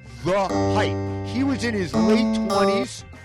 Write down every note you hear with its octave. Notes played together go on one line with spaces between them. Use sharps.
G2
A2
G3